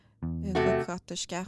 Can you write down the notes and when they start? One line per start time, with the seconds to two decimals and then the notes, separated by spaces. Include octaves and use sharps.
0.23 E2
0.55 C3 A3 F#4